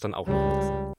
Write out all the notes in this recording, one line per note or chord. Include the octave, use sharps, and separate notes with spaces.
C#2 G3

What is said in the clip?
dann auch noch nutzen.